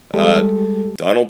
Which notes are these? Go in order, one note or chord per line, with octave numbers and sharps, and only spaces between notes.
G3 G#3 G4 A4